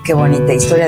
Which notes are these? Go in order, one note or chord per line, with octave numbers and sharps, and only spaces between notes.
B2